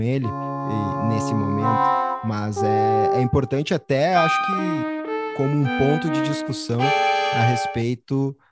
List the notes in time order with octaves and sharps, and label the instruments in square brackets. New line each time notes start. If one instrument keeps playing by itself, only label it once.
[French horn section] C#3 [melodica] F4
[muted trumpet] C4 [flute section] F#5 B5
[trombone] G4
[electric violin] G5 D#6
D#4
A4
B3 G5
D#4
[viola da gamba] G#4 A4 D5 [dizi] G5